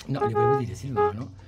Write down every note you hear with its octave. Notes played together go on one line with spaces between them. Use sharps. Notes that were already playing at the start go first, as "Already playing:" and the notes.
G#4
G#4
G#4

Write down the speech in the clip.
No, gli volevo dire Silvano,